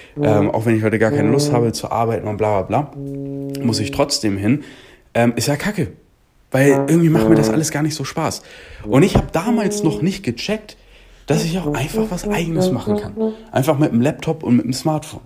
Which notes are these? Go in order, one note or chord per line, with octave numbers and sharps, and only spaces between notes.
D3
D3
C#3
C#3
A2
G#2
G#3
A3
D3
A3
G#3
F#3
G#3
A3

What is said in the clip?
ähm, auch wenn ich heute gar keine Lust habe zu arbeiten und bla bla bla, muss ich trotzdem hin. Ähm, ist ja kacke. Weil irgendwie macht mir das alles gar nicht so Spaß. Und ich habe damals noch nicht gecheckt, dass ich auch einfach was Eigenes machen kann. Einfach mit dem Laptop und mit dem Smartphone.